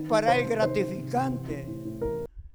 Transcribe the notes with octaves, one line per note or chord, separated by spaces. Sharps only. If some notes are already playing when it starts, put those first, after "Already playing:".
Already playing: D#3
D#3
C3 C5
C3
D#3 C5
D#3
C3
C3
E3
E3
A2
A2
E3 A#4